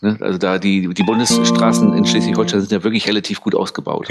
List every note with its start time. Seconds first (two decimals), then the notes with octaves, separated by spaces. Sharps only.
1.01 G#5 A5
1.30 F3 A#3 D5 C6